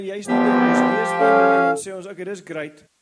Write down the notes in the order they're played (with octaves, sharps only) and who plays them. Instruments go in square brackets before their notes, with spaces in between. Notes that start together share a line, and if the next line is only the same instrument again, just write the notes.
[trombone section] G#1 [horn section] F3 G4 [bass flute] B3
[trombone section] C#4 [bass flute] A4 [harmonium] F5